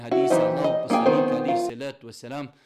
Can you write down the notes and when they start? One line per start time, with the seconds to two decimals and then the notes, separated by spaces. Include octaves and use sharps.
0.11 E4 F#4
0.30 E3 D#4 G4 C5 D#5
0.64 D#5
0.90 A#3 D#4 F4 G#4 G5
1.06 D#3 B3 C4 C5
1.48 F4